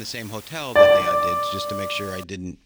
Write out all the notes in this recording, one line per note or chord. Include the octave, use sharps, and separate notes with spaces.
D5